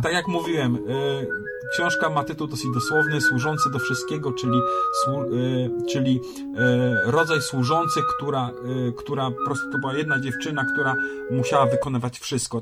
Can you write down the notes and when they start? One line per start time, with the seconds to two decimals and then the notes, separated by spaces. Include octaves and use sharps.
0.22 G#4 B5
0.47 D#4
0.69 G#4
0.93 B4 A#5
1.17 G#4
1.28 F#6
1.40 B4
1.46 G#6
1.64 C#5 F#6
1.86 D#4
2.10 D#4
2.33 D#4
2.57 G#4 C#6
2.73 D#6
2.81 D#4 F6
2.94 F#6
3.04 B4 G#6
3.22 F#6
3.27 B4
3.38 F6
3.51 B4
3.57 D#6
3.74 F#4 F6
3.97 F#4
4.21 F#4
4.45 C#5 D#6
4.68 A#4
4.91 C#5
5.15 F4
5.39 F4
5.62 F4
5.85 C#5
6.08 F#4
6.31 C#4
6.55 C#5 F#6
6.78 C#5
6.91 F#6
7.02 A#4
7.16 F#6
7.25 B4 F6
7.50 B4
7.61 D#6
7.72 B4
7.96 B4
8.20 B4
8.42 F#4
8.67 G#4
8.90 G#4
9.13 B4
9.37 C#4 D#6
9.54 F6
9.60 C#4
9.72 F#6
9.83 B4
9.90 F6
10.07 C#4 F#6
10.30 C#4 G#6
10.54 C#4 F#6
10.78 G#4
11.01 G#4
11.24 B4
11.47 C#5